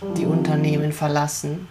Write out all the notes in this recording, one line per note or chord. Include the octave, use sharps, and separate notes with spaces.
G3
F3
D#3
C3 F3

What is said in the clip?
die Unternehmen verlassen.